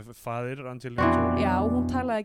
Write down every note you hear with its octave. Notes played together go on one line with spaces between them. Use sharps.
F2 B2 E3 C4 D4 F#4 D5 D6